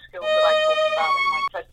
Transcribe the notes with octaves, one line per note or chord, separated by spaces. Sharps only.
D#5
C#6